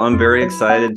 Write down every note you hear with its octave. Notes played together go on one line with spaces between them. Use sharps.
F2 F4
E4
D#4
F#3 E4
B3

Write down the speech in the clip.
I'm very excited.